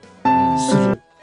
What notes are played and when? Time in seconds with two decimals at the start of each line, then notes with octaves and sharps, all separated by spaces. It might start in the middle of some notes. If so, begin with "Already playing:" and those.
0.25 C3 A5
0.68 G3 C4